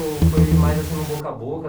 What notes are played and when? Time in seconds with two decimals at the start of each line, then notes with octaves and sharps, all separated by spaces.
0.22 E2
0.37 E2
0.51 E2